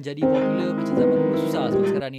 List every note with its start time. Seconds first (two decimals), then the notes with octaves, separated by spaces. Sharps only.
0.21 D#3 C4
0.41 G#3
0.60 G#3
0.78 E4
0.91 C4
0.97 D#3 B3
1.16 D#3
1.34 E4
1.53 G#3
1.71 A#2 G3